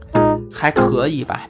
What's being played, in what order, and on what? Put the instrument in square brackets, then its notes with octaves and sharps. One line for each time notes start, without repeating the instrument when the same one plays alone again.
[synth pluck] A#2 G#3 F4 G#4 [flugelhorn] D#4
[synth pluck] A#2 G#3 F4 G#4 [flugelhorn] C4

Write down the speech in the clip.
还可以吧。